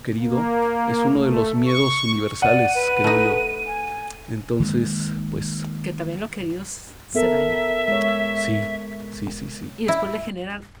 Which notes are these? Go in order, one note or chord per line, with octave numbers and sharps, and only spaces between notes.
A#3
A3
C#6
D5 F#5 D#7
B4
A3 D#4
G#5
D#3 G#3 A#3
B3 A4 A#4 E5
G#3 C#5
E4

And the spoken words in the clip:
querido es uno de los miedos universales, creo yo. Entonces, pues Que también lo querido se daña. sí, sí, sí, sí. Y después le generan,